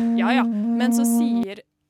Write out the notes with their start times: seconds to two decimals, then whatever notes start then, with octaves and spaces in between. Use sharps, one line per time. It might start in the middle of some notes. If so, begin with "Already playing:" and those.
Already playing: A#3
0.29 B3
0.41 A#3
0.53 G#3
0.64 A#3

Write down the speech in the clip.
ja, ja. Men så sier